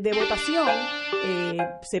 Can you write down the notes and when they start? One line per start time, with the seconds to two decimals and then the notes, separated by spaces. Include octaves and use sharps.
0.12 C4
0.20 D4 G4
0.67 C5 F5 G#5
1.13 G4
1.59 C5 F5 G#5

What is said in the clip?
de votación eh, se